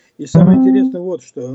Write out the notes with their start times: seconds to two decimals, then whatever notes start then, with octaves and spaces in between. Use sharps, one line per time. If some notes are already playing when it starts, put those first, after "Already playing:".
0.35 E3
0.41 F3
0.47 F#3
0.53 C4